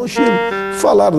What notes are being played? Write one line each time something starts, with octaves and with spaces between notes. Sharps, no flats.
A#3
G3